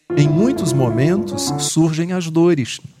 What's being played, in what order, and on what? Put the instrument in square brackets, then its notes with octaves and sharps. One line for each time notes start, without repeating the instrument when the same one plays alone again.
[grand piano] E3 F4
A1 E4
A3 F4
G2 E4
F4
E3
F4
A1 E4
F3 F4
G2
C#4
D3